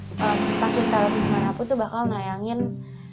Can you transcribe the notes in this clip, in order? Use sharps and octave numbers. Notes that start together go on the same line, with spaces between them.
F#3 A3 C4 C#4 F4 G#4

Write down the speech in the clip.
um, stasiun televisi mana pun tuh bakal nayangin